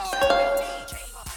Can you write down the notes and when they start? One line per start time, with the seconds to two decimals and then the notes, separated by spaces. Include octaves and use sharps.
0.13 G5
0.21 C#5
0.30 F5